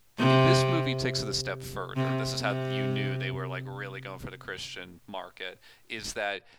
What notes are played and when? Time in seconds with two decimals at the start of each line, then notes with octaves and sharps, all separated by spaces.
0.19 C3
1.96 C3
2.42 C3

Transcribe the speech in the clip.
this movie takes it a step further. This is how you knew they were like really going for the Christian market. Is that